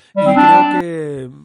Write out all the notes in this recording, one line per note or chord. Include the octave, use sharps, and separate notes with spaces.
G3
C4
D4